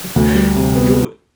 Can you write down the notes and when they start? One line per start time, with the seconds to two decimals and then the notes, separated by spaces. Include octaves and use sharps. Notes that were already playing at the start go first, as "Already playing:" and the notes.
0.16 D2
0.35 G3
0.56 C3
0.76 B3